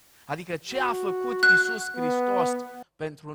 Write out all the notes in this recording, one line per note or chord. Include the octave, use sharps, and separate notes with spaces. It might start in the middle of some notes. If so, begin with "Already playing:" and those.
F#4
F#6
B3